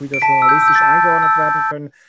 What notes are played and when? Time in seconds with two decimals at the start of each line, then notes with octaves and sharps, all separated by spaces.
0.14 D7
0.22 A5 B6
0.42 E6
0.49 G6
0.62 E6
0.68 G6
0.75 A6
0.82 A5
1.03 G6
1.22 E6
1.42 G6